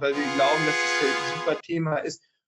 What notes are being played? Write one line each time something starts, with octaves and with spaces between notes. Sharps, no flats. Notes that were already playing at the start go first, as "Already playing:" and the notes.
B3 F4 G#4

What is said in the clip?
weil wir glauben, dass das halt ein super Thema ist,